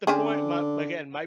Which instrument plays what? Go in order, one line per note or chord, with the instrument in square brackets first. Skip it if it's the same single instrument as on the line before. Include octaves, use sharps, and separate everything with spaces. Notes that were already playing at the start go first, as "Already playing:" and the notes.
[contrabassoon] D3 [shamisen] C4 C#4 G#4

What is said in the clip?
the point, my, again, my